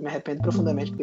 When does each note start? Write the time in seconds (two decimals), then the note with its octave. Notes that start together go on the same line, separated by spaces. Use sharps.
0.40 A2
0.47 A#3
0.54 G3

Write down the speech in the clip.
me arrependo profundamente porque